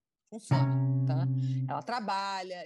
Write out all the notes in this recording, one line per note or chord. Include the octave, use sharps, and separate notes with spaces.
C3 C#4 A#5